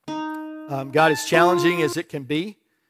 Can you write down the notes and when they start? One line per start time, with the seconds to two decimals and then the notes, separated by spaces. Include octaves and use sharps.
0.08 D#4
0.98 A5
1.34 F4